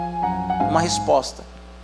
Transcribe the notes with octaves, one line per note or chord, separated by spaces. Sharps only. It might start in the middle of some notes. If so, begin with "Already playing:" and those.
Already playing: F3 F5 G#5
F#2 F#5 A#5
F#5
G#2 F5 G#5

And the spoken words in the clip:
Uma resposta.